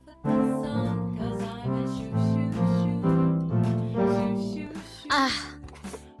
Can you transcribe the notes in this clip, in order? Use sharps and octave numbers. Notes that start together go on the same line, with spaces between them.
D3 A3 C4
A2 F3 A#3
A#2 G3 A#3
C3 G3 C4
A2 E3 A3 C4
A2 F3 A#3
E3 G3 C4
A#2 F3 A3
A2 G3 A#3